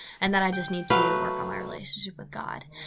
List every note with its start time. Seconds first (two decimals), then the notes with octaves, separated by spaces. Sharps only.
0.52 G5
0.90 F#3 A3 B4 F5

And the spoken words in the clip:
and that I just need to work on my relationship with God.